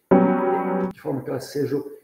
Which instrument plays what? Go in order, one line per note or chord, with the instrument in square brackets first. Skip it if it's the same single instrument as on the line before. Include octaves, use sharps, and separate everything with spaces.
[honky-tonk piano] F#3 G3 B3 C#4